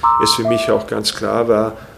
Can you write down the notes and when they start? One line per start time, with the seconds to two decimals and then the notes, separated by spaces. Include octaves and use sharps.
0.03 A#5 C6 D6 E6
0.45 E5 D6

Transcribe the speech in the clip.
es für mich auch ganz klar war,